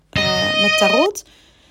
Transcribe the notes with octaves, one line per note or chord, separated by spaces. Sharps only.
D#5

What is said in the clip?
uh, met tarot,